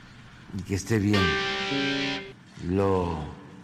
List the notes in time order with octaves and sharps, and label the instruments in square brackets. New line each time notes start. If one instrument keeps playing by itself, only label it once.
[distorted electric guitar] G3 C4 [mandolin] G4 F#6 G6
[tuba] C#3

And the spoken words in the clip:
y que esté bien lo